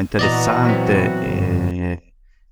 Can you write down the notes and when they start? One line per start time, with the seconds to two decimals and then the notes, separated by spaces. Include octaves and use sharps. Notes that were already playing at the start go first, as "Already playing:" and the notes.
0.19 A#2 E3 B3 F#4 D5 D#5 A#5
0.65 F#3 C4
1.23 G1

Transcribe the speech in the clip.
interessante e,